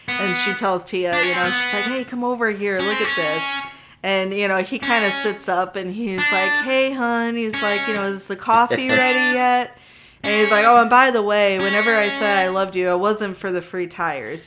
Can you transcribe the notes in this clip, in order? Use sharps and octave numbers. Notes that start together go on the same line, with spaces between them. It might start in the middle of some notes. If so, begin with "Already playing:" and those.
B3
D4
C#4
C4
B3
C#4
C4
C#4
C#4
D4
C#4
D4
C#4
C#4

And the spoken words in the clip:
And she tells Tia, you know, she's like, "Hey, come over here. Look at this." And you know, he kind of sits up and he's like, "Hey, hun." He's like, "You know, is the coffee ready yet?" And he's like, "Oh, and by the way, whenever I said I loved you, it wasn't for the free tires.